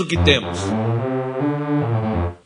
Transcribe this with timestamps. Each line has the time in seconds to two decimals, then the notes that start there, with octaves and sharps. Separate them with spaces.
0.15 F2
0.42 F2
0.56 G2
0.70 A2
0.84 A#2
0.98 C3
1.40 D3
1.82 A#2
1.92 A2
2.02 A2
2.13 F2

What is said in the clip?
o que temos.